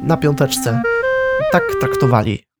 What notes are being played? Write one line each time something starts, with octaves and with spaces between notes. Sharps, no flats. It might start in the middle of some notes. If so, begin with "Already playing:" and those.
Already playing: C4
C4
A#3
A#4
C5
D#5
C5
A#4
G4